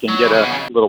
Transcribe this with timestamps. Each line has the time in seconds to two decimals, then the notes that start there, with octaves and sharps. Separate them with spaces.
0.08 F#3
0.25 E3
0.34 C#3
0.42 B2
0.51 C#3